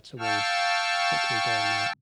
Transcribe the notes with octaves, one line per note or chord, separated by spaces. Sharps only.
F5 G5 A5 C#6 E6 F6